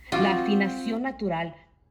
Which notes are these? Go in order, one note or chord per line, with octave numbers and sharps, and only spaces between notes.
F3 C4 F4 F#4 D6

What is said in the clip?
La afinación natural